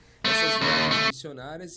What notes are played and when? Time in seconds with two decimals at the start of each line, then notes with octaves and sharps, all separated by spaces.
0.25 A3
0.62 D#2
0.91 A3